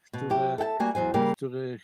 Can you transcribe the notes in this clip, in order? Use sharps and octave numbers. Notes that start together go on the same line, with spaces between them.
B2
F#3 E4 G4
A4 E5 G5 A5
G3 A#3 F#4 G#5
E2 F#3 C5 G#5
C#3 G3 A#3 C#4 G4 A#4